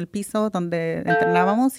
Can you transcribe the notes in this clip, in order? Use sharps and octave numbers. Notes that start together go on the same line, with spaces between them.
A4 F5 G6